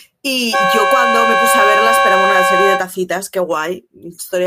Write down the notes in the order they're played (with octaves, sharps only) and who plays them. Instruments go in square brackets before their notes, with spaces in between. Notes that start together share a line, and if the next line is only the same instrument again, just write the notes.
[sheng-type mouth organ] C#5 G5